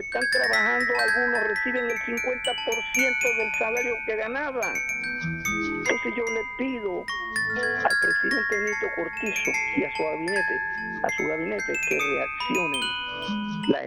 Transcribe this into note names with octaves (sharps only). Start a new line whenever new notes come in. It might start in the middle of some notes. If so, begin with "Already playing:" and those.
Already playing: C#7
G6
G#6
A6
A#6
E6 B6
A#6
A5 G6
G#6
A5 A6
B6
E6
D7
C#7
F#6 D7
F#7
A5
D7
D7
F#6 C#7
D#7
D7
A5
D#7
C#7
G6 D7
E6
G6 D7
C#7
D7
G6
D#6 C#7
B5 C7
B5 C7
B5
C#6 A#6
A6
F6
G#6
F6 G#6
G#6
A6
C#6 A#6
C7
C#7
A5 C7
A5 E7
D#7
D7
C#7
A5 C7
A5
A6
A5 G#6
A5
C7
E6 C#7
G6 C7
E7
D#7
D7
D#6 C#7
B5
D#7
G7
F#6 F#7
B5 G7
A#5 F#7